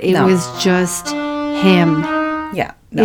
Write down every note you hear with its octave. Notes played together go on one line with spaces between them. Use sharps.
B2
F3
D4
D#4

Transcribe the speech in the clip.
It No. was just him. yeah, no.